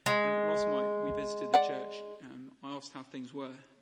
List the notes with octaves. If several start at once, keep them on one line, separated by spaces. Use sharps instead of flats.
G#3
D5 F#5